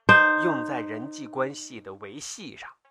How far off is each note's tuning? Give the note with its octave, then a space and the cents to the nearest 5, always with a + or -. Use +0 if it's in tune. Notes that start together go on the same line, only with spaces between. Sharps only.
D#4 -20 C5 +0